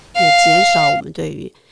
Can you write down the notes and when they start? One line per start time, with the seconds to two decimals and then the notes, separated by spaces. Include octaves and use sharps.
0.16 F5